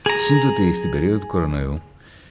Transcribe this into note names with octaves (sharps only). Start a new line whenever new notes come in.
G#4 A#5